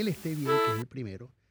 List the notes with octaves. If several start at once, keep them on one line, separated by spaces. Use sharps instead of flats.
E4 A4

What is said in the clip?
él esté bien, que es el primero,